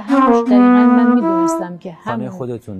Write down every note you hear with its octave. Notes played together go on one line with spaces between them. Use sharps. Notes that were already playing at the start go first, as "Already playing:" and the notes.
C#4
C4
A#3
C4
B3
E4